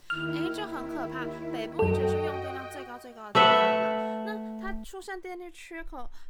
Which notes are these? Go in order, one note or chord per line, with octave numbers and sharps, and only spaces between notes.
D#2 D#3 E4 F6
F#2 F#4 A4 D#5 G5
A3 B4 E5 F#5